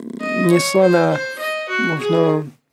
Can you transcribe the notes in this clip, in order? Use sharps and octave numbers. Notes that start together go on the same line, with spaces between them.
D#5
C#5
C5
C5
D#5
F#4
G#4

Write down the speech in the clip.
neslaná, možno